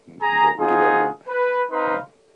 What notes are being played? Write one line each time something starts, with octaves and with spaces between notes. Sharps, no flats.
G#4 A#5
C4 D#4 F4 F#4 G#4
B4
C4 D#4 B4 F5 A#5 C6